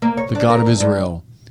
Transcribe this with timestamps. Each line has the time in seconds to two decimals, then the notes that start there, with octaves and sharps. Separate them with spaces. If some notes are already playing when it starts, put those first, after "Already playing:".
0.02 A#3
0.17 C#5
0.35 D4
0.50 A#4
0.66 E2
0.80 G2